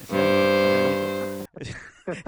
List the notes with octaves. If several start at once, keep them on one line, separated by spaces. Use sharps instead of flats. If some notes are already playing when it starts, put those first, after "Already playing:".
G2 C5